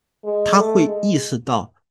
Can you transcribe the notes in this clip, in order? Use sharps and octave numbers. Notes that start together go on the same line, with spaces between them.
G#3
A3
G#3